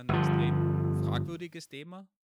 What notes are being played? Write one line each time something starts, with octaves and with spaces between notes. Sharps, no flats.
G1 F3